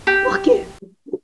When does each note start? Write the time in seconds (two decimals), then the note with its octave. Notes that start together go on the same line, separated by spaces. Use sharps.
0.07 G4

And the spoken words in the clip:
Por quê?